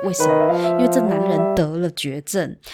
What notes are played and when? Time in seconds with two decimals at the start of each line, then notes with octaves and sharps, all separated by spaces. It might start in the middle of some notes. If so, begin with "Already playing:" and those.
Already playing: C#5
0.19 D#3 B4
0.29 D#5
0.40 E5
0.49 F3 F5
0.64 E5
1.07 G3
1.38 E5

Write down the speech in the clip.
为什么？因为这男人得了绝症。